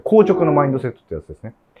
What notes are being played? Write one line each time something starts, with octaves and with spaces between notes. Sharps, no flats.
A2 F#3 A#3 E4 F#4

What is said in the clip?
硬直のマインドセットってやつですね。